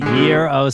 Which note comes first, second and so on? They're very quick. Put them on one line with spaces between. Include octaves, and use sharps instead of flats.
D3 G#3 F#3 B2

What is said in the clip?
year of